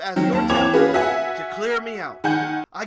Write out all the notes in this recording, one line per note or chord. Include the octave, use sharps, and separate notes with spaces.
D#3 F#3 C4
D#2 A5
E3 C4 C#5 D6 G#6 F7
C#4 F4 F#4 G#4 B4
F#4 E5 F#5 G#5
D#3 F#5 G#5 G6